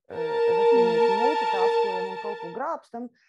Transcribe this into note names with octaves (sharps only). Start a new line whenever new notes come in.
A#4 A5